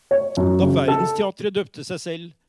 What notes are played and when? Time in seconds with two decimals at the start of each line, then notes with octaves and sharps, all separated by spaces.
0.11 C#5
0.37 F#2
0.62 C#3
0.88 A4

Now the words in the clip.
Da Verdensteatret døpte seg selv